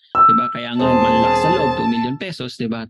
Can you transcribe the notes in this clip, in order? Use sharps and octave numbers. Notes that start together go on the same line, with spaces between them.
E6
E1 C4 G#4 A5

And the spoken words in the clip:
'di ba? Kaya nga malakas ang loob 2 million pesos, 'di ba?